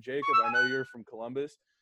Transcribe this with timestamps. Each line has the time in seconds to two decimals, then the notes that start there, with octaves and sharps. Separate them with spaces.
0.22 C#6
0.32 E6
0.43 G#5
0.53 F#6